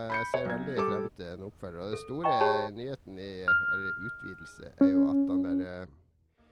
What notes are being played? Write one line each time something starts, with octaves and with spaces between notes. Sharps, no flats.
B5 G6 C#7
C#5
B1 G#6
G3 A4 D6
A4
D#5 G5 A#5 C#6
G4 G#4 C#5 A5 B5
F6
C#4